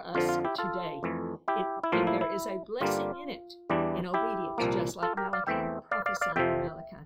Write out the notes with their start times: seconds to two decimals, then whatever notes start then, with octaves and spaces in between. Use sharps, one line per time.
0.15 F2 D3 F3 F4
0.29 F4
0.45 E4 G4
0.59 F4 A4
1.03 F2 E3 A3
1.48 E4 G4
1.84 E4
1.92 A2 F3 A#3 F4
2.07 E4
2.21 E4
2.81 G2 D3 G3 A#3 D4 F4
3.70 E2 E3 G3 D4
4.14 E4 G4
4.58 C2 A#2 F3 A#3
5.02 F4 A4
5.17 G4 A#4
5.33 D5 F5
5.47 E2 E3 A3 C4 E5 G5
5.91 D5 F5
6.06 D5 F5
6.21 D5 F5
6.36 F2 C3 F3 E5 G5